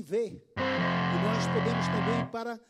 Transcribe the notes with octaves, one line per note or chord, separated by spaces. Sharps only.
G2 C4
F2 C3